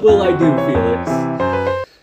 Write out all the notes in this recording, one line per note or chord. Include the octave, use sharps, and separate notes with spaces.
F2 F4
F#4
C3 E3 C5
C#5
F2
C3 E3
F#2 C5
B4
C5